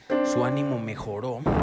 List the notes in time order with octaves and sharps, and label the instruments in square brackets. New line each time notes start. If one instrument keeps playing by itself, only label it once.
[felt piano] C4 D4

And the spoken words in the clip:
su ánimo mejoró,